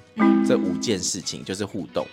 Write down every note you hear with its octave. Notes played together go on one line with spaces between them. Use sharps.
G#3 C4 E4